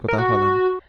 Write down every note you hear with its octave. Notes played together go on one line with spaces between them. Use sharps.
A#4
F#4